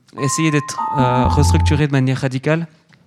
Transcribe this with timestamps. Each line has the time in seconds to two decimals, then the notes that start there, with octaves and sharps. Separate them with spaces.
0.18 C6 A#6
0.78 A5 A#5 D#6
0.99 B3 G#5 A5
1.25 F2